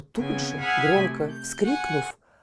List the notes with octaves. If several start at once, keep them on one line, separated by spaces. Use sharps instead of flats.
C#3 B3 C4 G#5
F5 F#5 G#5 B5 D#6 E6
C3 A3
G6
F#5 G#5 C#6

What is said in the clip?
тут же, громко вскрикнув,